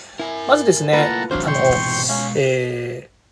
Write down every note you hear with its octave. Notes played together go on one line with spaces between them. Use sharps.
E4 A#4 G#5
A3 A#3 E4 F4 B4 F#5 A5 A#5
G#2 C3 E3 F#3 D4 C5 F5
B2 G5 C6 C#6
G#3 C#4 F5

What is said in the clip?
まずですね、あの、えー